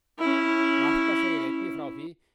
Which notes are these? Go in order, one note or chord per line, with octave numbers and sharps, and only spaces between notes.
C#4 E4